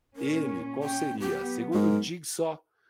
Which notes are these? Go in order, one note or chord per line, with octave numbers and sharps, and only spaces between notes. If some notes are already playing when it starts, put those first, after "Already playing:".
A#2 C#4 A#4
G5
F#3 B3 G4
G#2 A#4